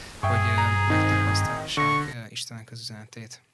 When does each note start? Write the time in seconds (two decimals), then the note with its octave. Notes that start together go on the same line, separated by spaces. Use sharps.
0.23 G2 G#4 E5 G5 C#6
0.58 A#5
0.90 D#3 C4 D#4
1.77 D3 C#6 A#6